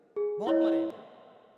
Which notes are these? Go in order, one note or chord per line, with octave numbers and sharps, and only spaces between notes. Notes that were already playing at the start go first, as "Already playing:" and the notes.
G#4
E4 C#5 D#5